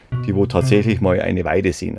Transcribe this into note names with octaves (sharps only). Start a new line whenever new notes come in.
B2
C3
B2